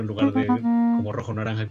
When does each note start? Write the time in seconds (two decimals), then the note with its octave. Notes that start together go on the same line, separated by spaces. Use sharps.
0.21 C#4
0.35 C4
0.49 B3
0.63 A#3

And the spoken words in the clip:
en lugar de como rojo-naranja